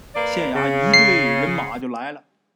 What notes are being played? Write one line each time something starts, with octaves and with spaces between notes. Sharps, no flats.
A#3 B4 D5
C#3
C7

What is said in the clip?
县衙一队人马就来了，